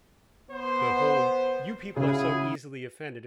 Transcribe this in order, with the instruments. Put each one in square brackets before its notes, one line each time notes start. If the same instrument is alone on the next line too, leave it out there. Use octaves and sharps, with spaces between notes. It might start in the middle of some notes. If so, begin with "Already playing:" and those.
[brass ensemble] B3 C5
[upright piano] C#3 [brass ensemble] E4 F#4 G#4